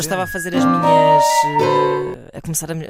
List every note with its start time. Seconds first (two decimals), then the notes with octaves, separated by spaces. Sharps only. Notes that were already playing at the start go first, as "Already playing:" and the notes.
0.08 G#6
0.54 A#2 D3 F3 C4
0.83 D5 D#5 A#5
1.30 B6
1.59 F#4 A4 B4 C5